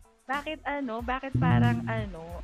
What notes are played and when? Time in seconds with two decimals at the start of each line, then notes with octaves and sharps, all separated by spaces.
1.34 B2
1.42 E3
1.49 A#2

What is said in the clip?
bakit ano, bakit parang ano,